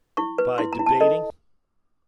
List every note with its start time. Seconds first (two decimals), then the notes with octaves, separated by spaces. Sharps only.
0.17 E4 C#6
0.38 B4
0.58 E4 C6
0.73 A#5
0.79 E4
0.86 A5
1.00 A4 D#5